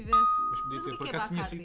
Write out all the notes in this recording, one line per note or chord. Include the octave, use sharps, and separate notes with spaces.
D#6